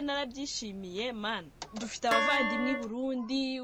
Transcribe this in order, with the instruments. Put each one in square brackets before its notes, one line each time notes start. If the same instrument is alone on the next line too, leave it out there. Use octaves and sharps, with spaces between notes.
[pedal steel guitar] D4 [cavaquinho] C#5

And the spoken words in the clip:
narabyishimiye man. Dufite abavandimwe i burundi